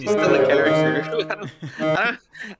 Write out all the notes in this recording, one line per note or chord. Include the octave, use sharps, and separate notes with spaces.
G#3
D#3
C#3
C3
C#3
D#3
D#3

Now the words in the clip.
she's like still that a character. I don't, I don't,